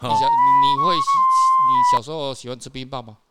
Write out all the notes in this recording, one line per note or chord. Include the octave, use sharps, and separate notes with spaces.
A5
A#5
B5
C#6
C6
C#6
C#6
C6
B5